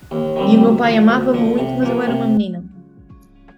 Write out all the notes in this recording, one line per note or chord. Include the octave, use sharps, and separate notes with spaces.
D#2
D#3 G3 C4
D2
D3 F3
D2
D3 F3
C3
F3 A#3
C3